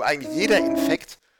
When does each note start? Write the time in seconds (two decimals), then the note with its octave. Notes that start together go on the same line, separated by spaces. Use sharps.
0.24 D#4
0.41 C#4
0.57 E4
0.67 D#4
0.78 C#4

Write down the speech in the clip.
eigentlich jeder Infekt